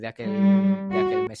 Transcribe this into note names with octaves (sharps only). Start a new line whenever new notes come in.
G3
F#4